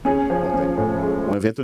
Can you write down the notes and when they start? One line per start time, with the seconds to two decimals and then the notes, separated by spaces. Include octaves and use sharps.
0.05 C#4 G#4
0.30 F3
0.54 C#4
0.78 A2
1.03 G#3